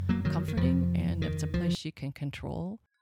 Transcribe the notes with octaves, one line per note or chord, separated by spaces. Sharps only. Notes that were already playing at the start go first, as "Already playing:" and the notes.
Already playing: F#2 C#3
F#3 A#3
D#3 F#3
D#3
F2 C3 F3
D#3
F3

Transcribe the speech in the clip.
comforting and it's a place she can control.